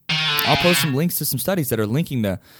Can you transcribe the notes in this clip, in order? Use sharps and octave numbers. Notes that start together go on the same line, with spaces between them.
D#3
D3
C#3
C#3